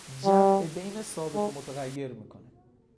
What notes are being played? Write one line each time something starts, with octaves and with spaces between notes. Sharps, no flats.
G3
G#3